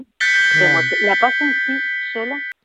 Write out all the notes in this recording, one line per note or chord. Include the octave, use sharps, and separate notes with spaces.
F#6 G6 A6 B6 C#7 G7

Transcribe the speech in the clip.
de Claro. muerte. La pasta en sí sola,